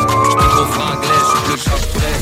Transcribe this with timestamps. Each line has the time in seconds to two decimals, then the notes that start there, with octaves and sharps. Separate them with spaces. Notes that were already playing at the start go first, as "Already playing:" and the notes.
Already playing: A2 F#3 A3 D4 D6
0.09 C6
0.23 C#6
0.37 D#6
0.52 D6
1.10 D#6
1.29 D6